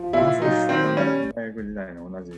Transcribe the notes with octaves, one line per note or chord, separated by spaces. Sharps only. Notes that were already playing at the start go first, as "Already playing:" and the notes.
Already playing: F3
A#2 E4
F#3 D#4
D#3 C4
G3 C#4